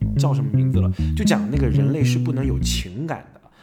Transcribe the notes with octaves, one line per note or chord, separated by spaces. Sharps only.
G#1
C#3
C3
F#2
D#2
G#3
C#2
C#3
B2
C2
A#1